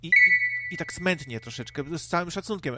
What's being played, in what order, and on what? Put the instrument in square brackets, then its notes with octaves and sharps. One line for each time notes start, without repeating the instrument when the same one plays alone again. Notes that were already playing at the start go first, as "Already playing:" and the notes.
[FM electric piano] B6 C#7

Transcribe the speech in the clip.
i tak smętnie troszeczkę, z całym szacunkiem